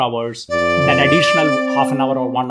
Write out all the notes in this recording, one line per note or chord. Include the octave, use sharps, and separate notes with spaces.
F2 D5
C4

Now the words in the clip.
hours, mm-hmm. that additional half an hour or one